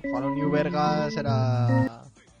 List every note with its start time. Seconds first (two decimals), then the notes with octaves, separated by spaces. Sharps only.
0.04 C#4 B5
0.44 F3
0.87 A3
1.27 A#2
1.69 C4 A#5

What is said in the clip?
Fallout New Vegas era